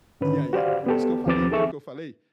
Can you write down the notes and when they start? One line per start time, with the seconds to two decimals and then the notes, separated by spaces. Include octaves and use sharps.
0.21 G#2 D3 D#3 C#4 B4
0.53 F#4 G4 C5 D5 F5
0.86 B3 G4 A4
1.26 D#2 F3 C4 B4 D6 A6
1.51 D#4 G#4 A4 E5 C#6